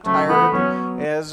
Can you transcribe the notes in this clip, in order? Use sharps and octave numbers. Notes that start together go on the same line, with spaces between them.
C#3 F#3 A3
E3 A3 B3
F#3 B3 C#4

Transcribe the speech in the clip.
tired, as